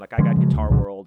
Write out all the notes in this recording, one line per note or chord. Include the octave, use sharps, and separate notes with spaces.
D3 F3 G#3 C#4
C#3 F3 F#3 G#3
D2
C2 A#2 D3 F#3